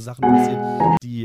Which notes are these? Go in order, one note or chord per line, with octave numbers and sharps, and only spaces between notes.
B2 G#3 F#5 G#5
C#3 E3 G#3 G#5 A#5